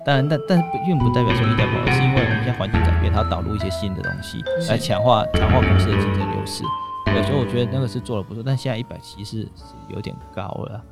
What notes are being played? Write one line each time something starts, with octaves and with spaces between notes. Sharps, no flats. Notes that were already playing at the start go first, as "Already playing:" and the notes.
Already playing: E5
A4
G5
B2 B5
A2
E6
B2
C3 F#5
A2
G6
E2 A5
E6
E5
G6
C5
D#5
E2 A4
F#2
E2
F#2
A4
G2
A5
C6
G2 E5